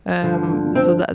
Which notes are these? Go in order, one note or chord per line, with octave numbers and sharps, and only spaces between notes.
G2 D3 F3
C4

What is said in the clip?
Um, så det,